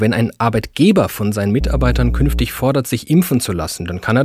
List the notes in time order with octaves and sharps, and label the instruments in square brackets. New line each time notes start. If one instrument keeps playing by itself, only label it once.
[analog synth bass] A#1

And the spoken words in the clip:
Wenn ein Arbeitgeber von seinen Mitarbeitern künftig fordert, sich impfen zu lassen, dann kann er